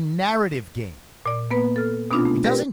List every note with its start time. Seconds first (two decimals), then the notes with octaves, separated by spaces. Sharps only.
1.26 A#2 D5
1.51 A#3 B3 B4
1.76 A4 F6
2.11 B2 B3 C4 D4 D#4 F4
2.25 A3
2.44 G4 A#4 B4 D5 G5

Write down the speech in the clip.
narrative game. It doesn't